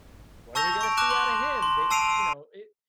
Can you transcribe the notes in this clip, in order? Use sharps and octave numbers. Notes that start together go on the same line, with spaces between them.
A5 C#6 E6 G6 A#6 F7
C#6 D7
A5 D6 F#6 A#6 E7
C6
C6
A5 E6 C7 D7 D#7 F7